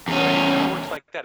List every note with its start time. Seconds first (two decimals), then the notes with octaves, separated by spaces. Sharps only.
0.08 E2 C#4